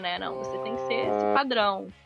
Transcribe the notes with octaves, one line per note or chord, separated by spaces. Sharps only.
C3
G#2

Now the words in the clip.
né? Não, você tem que ser esse padrão.